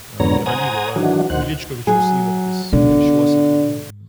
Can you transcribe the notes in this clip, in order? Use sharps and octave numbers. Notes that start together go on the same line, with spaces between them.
F2 G#2 D3 B3 C#5 A#5
C5 F#5 G#5 A#5 D#6
D#3 E3 F#3 D4 F#4
D2 D#3 C5 F#5 F#6
F#3 G#4
B2 D3